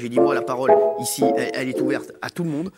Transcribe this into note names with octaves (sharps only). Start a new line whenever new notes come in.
F4 A4 D5 F5
G#4 B4 E5 G#5
C4 E4 A4 C#5 F5
D#4 F#4 A4 C5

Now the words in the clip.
J'ai dit, moi, la parole, ici, elle, elle est ouverte à tout le monde.